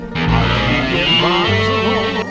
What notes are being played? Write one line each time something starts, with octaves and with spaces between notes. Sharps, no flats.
E2
E2
F2
G#2
B2
C3
D3
E3
F3
A3